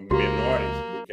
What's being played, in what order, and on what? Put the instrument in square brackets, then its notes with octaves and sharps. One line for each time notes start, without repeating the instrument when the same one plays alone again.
[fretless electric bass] C#2 [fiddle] A#3 [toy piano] F#4 G4